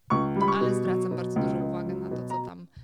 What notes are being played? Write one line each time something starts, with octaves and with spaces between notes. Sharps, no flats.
C#2 C#6
G3
B5
C#6
B2
F#3
B2
C#2
C#2
F#3
B2
A#5